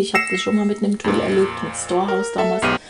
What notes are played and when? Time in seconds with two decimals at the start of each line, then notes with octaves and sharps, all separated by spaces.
0.14 E6 A#6 C7 C#7 E7
1.04 F2 A#2
2.08 A#4
2.38 A4 E5
2.62 B1 G#2 B3 G4 F6 D#7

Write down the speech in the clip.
Ich habe das schon mal mit einem Tool erlebt, mit Storehouse damals.